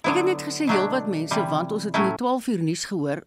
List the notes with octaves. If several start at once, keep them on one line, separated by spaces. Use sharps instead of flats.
D3 F#3 B3 E4
B2 F#3 A3 D4
C3 E3 G3
A2 F#3 A3 C#4 E4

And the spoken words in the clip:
Ek het net gesê heelwat mense want ons het in die 12 uur nuus gehoor,